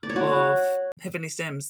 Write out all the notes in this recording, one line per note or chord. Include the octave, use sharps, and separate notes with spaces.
D5
C#5
F#4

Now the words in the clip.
of heavenly stems.